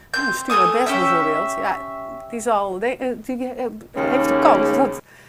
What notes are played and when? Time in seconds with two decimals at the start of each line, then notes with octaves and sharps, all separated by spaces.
0.14 C4 G6
0.50 A3 A#3 G#5 D#6
0.86 C#4 G4 E5
3.95 D#2 C#3